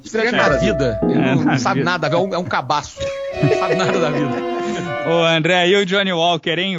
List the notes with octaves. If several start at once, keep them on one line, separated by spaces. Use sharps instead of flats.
D5 E5 D6 E6 A6 B6
A#1 E5
F3 A#3 B3 D#4 G#4
B3
D#5
C#5
F#4 D#5 E5
B3 C4 B4
F4
D5 F#5